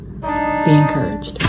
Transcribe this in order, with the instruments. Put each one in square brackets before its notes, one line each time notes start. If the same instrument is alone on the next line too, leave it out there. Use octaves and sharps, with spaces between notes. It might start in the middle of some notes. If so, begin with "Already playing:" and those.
[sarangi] D4 [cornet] D#4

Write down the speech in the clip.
Be encouraged.